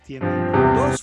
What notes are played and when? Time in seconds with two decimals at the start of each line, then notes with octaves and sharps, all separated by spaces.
0.21 G2 F3 C4
0.53 E2 C3 G3 C4